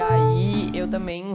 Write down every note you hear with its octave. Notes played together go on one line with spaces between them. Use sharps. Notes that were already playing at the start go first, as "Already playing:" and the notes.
Already playing: A4
B2
A3 D4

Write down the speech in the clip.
aí eu também